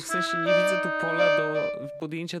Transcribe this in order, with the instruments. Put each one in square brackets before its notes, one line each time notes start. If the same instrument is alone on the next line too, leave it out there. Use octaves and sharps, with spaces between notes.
[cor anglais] E4
E4
[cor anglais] D#4 [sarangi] D5
[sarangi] D5
D5